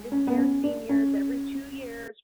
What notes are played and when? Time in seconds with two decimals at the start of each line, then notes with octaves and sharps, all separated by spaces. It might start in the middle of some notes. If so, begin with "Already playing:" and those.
Already playing: G#3
0.12 C#4
0.27 B3
0.38 C#4
0.64 D4
0.89 C#4